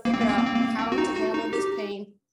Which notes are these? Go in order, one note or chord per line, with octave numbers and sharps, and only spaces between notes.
A#3
C4
A#3
C4
A#3
C4
A#3
C4
F#4
D#4
F#4
D#4
G4